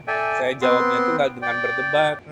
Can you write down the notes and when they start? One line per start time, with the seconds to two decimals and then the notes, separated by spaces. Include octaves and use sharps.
0.08 A4 D5 E5 G5 G#5
0.62 B3 C4 C6
1.42 D5 G5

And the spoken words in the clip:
ya saya jawabnya itu nggak dengan berdebat hmm.